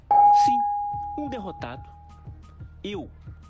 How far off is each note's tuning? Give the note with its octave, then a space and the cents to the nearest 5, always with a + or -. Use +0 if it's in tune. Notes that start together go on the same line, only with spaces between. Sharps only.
G#5 -20